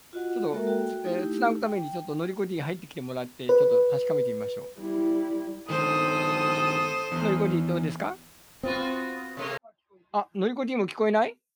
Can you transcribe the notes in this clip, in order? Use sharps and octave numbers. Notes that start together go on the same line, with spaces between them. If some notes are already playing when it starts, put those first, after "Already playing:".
F4 F#4 D#5 F#5
G#3 A#3 F#4 A4 A#4 E5
F#4 G5
A3 D#4 E4 G4
G5
B4
G3 E4
G2 D#3 A4 C5 D#6
E2
B3 C4 F4 F#4
C3 A3 A#3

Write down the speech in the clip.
ちょっと、つ,、えーつなぐためにちょっとのりこ D 入ってきてもらって、ちょっと確かめてみましょ う。のりこ D どうですか？あ、のりこ D も聞こえない？